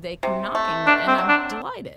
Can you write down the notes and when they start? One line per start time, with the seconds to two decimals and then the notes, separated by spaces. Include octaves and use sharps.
0.23 C3
0.55 A3
0.87 B2 D4
1.07 C4
1.18 F#3
1.28 D4